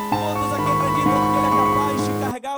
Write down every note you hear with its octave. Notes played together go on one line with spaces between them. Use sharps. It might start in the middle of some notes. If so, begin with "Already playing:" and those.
Already playing: G#3 A5 B5
G#2 A5
C#6
D#3 B5
C#6
B5
C#6
B5
C#6
B5
G#2 C#6
B5
C#6
B5
C#6
B5
G#3 C#6
B5
C#6
B5
G#2